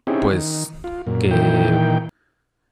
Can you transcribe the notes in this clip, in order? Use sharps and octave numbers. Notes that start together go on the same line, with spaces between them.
C4 C#4 D#4 E4 G4 G#4
D#3
F4
F#2 A#2
A#2 D#3 E3 G5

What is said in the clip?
pues que